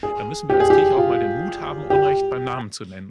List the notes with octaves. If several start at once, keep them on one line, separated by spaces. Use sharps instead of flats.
G#4
G4
G#4
G4
F4
G4